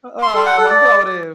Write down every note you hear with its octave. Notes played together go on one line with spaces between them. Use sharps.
C6
A4
F#5
A4
D5